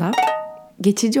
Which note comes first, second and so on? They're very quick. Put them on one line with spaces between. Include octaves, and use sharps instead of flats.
A#5 F#5 A5 D#5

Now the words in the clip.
da geçici